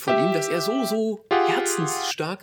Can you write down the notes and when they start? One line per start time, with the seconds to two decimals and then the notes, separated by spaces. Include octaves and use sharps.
0.08 G4 E5
1.31 F4 G4 G#4 F#5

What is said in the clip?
von ihm, dass er so, so herzensstark